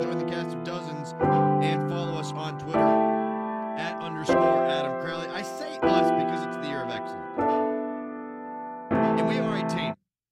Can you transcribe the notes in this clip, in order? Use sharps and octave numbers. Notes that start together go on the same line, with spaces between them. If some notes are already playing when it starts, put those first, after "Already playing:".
Already playing: E3 B3 F4 A4
D3 G3 C4 G4 B4
A3 E4 G4 D5
F3 C4 G4 C5 E5
F3 B3 E4 G4 B4
B3 D4 A4 E5
C3 E3 A3